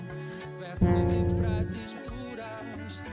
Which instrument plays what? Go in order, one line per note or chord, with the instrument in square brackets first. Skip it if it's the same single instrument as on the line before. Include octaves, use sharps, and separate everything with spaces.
[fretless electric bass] D#1 F#2 F3